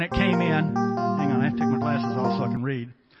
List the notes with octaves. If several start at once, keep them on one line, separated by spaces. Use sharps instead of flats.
A#2 G4 C5
F4 A#4
G3
A#2
G4
G3 F4
G4
A#2
A#2
G4
A#2 F4
G4
G3
F4 A#4
A#2